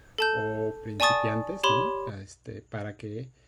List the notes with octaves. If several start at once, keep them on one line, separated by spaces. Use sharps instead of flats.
A4 A5 G6
D5 G#5 A5 C#6 D#6 A6
G4 C#5 B5 C6